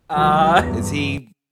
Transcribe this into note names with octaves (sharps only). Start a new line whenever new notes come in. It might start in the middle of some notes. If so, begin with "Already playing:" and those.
C#2 E3 F#3
E2 G2